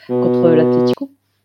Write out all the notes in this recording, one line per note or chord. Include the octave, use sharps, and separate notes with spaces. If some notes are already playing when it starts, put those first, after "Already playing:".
B2